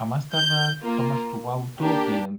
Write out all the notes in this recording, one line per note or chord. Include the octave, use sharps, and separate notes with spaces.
G6
A#3 F4
A#3 D4 G4